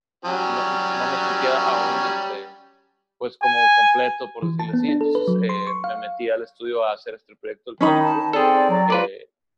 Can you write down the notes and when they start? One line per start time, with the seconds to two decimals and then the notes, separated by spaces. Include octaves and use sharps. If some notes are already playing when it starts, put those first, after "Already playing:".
0.25 F#3 G3 C#4
3.43 G#5
4.42 E3
4.59 A5
4.73 B3
4.89 D4
5.01 A4
5.15 B4
5.28 F#3
5.49 C6
5.67 C#6
5.84 F5
7.81 D#3 C#4 D#4 B5
8.02 A5
8.33 C4 G#4 A4 D5
8.70 F#3
8.90 F4 B4 D5